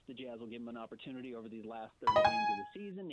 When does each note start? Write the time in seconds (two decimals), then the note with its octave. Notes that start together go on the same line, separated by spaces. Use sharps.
2.07 B5
2.16 D#5
2.25 G#5